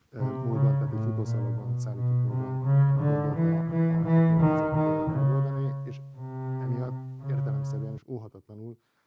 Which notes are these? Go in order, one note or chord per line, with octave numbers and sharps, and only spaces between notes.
C3
C#3
A2
A#2
B2
B2
C3
C#3
D3
E3
E3
E3
D#3
D#3
C#3
C3
C#3